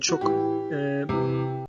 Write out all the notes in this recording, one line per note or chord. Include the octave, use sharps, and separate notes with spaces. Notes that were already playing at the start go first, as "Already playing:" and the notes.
F#4
A2 E3 G4
C3 E3